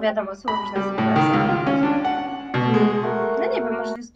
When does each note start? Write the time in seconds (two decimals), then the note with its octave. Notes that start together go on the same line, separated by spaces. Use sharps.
0.48 B5
0.76 G3
0.98 A2
1.16 D#3
1.33 C#2
1.49 F4
1.67 C#4
1.83 D4
2.05 F#5
2.54 B2
2.74 G#3
3.03 A3 F#4 A#4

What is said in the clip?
wiadomo, są różne sytuacje. Mm, no nie wiem, może jest